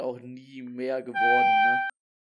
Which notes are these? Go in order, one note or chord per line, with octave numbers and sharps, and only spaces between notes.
G5